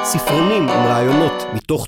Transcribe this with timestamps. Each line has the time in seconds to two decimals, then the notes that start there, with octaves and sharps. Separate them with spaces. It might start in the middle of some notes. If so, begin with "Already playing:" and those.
Already playing: G#3 B3 G4
0.27 G3 C4 D#4
0.68 F#3 B3 D4
1.09 F#3 B3 D4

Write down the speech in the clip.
ספרונים עם רעיונות מתוך